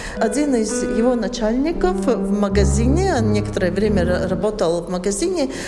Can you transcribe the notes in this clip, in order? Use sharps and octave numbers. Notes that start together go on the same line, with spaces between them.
B4
B3
G3
C#2
G#2
D#2